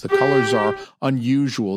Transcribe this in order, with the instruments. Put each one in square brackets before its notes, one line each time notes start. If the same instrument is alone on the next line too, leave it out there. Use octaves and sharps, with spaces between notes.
[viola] G4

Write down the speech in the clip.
The colors are unusual.